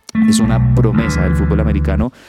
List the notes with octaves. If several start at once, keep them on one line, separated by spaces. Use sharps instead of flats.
A3
B1
D2 E3